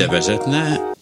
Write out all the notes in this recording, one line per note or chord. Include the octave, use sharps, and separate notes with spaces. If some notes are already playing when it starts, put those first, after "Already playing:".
Already playing: F5
D#4 F#4
A#4
F5
D#4
F#4 G#4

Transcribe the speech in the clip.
ide vezetne, e,